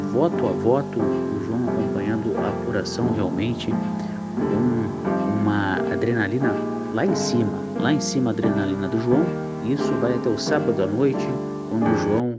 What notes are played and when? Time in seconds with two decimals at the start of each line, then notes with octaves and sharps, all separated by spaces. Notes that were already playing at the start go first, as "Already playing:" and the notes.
Already playing: G#1 G2 D3 G3 D4
0.32 G1 G2 D3 G3
0.99 F2 C3 G3 C4
1.67 G1 F2 C3 G3
2.34 F2 C3 G3 A#3
3.02 F1 D#2 D3 F3
3.70 A#1 G#2 F3
4.37 F1 D#2 D3 G3
5.05 G2 F3 C4 D#4 G4
5.72 D2 C3 G3 A#3
6.41 A#1 A#2 G#3 D#4 G4
7.08 G#1 G2 D3 G#3 C4
7.75 G2 F3 A#3
8.43 C2 C3 G3 D4
9.11 D#2 D#3 G3 A#3
9.79 D2 D3 G#3 C4 G4
10.46 G2 D#3 G3 A#3
11.14 D2 D3 G3 D4 F4
11.81 F2 D#3 G#3 D4 G#4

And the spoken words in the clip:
voto a voto, o João acompanhando a apuração realmente com uma adrenalina lá em cima, lá em cima a adrenalina do João. E isso vai até o sábado à noite, quando o João